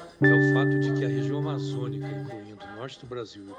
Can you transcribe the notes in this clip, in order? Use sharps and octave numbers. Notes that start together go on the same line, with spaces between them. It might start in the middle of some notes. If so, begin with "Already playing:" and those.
C#3 D4 G4 A6